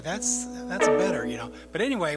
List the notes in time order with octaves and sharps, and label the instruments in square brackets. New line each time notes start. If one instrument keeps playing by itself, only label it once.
[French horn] B3
[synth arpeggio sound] D#4 A4 D5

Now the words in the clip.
that's that's better. You know. But anyway,